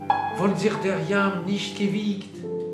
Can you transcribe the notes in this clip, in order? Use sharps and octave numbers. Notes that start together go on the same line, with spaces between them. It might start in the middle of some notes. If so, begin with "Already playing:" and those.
Already playing: G2 E3 G5
G#5
A3
G2 A5
A5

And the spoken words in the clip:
wollen sich der Jam nicht gewiegt,